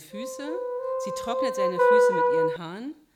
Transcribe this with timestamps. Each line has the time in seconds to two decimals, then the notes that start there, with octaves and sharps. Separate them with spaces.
0.13 C5
0.46 B4
0.79 C5
1.78 B4
2.11 B4